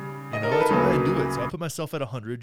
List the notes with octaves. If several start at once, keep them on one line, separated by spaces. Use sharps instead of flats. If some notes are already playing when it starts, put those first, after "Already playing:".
Already playing: C#3 G3
D#5
A#4
A4
B4
D2 C#3 F#3 A#3